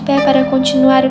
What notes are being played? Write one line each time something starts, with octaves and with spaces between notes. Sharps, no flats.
D5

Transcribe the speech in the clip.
pé para continuar o